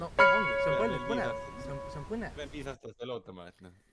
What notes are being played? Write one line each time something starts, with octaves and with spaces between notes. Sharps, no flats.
C#5 B5 F6 C#7